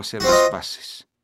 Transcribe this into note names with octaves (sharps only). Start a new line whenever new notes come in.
C4 F4 F#4 D#5